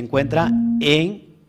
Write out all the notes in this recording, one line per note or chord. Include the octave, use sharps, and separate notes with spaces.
A#1
A#3